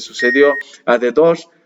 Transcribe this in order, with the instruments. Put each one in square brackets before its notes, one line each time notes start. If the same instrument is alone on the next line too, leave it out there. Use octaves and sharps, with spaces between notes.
[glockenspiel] A#6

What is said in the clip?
sucedió a The Doors,